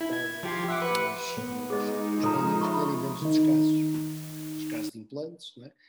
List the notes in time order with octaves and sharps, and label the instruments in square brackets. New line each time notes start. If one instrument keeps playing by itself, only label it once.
[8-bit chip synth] E4
G#6
F3 G4 C6
E5 F#5 D6
B4 C#7
[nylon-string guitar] B3
[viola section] G#3 D#4 [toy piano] G#4 D#5
[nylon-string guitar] F3 [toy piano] A4 A#5
[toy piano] E5 B5 C#6
[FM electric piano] D#3 D#4